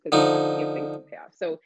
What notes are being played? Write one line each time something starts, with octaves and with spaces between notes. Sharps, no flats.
D3 F3 D#4